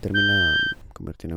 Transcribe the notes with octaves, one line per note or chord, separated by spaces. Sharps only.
G6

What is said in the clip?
termina convirtiendo